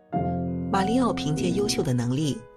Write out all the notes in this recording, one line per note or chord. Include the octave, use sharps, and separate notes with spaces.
F2 C3 F3 F5
F#5
C2 A#2 G3 A#3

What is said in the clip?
马里奥凭借优秀的能力。